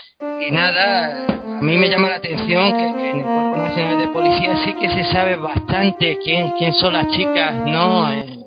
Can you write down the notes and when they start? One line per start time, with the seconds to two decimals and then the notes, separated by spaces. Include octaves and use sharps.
0.21 D4
0.52 C4
0.83 A#3
1.12 C4
1.43 A3
1.74 G3
2.34 A3
2.65 A#3
2.95 C4
3.24 A#3
3.55 D4
3.86 D#4
4.16 F4
4.46 D#4
4.76 F4
5.37 D#4
5.68 F4
5.98 G4
6.28 F4
6.90 D#4
7.20 D4
7.49 A#3
7.81 A3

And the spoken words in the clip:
y nada, a mí me llama la atención que, en el Cuerpo Nacional de Policía sí que se sabe bastante quién, quién son las chicas no eh,